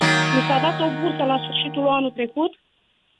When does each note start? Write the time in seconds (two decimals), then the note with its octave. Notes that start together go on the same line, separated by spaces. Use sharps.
0.01 D#3 F#3 A#3